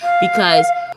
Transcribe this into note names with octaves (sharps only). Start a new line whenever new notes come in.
F5